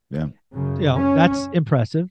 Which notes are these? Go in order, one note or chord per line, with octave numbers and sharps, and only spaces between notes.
F#2 C#3
C#4